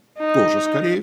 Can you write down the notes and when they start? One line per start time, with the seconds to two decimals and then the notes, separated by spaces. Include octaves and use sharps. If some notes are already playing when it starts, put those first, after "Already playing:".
0.19 D#4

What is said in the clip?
тоже, скорее